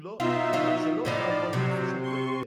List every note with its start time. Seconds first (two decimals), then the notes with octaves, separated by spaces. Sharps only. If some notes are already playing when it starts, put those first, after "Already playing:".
0.20 B2 D#4 F4 E5
0.53 F#3 F4
1.05 A2 F3 D#4 D5
1.53 C3 F#3
2.02 C6 C#6